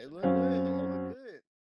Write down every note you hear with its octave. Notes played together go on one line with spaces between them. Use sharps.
F#2 C4 C#4 F5